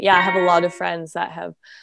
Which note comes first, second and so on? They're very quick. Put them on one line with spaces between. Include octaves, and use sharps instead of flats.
G4 C#5 A#5 F4